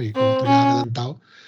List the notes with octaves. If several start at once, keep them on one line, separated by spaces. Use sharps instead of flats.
C4
C#4